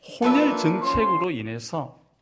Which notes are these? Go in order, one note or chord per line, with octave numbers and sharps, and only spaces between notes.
F3 A#3 D4 A4 B4 E5
C#4 F4 C5 C6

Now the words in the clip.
혼혈 정책으로 인해서